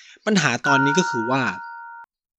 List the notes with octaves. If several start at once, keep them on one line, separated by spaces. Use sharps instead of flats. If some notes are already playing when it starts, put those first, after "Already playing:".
A#5 F6 F#6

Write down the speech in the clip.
ปัญหาตอนนี้ก็คือว่า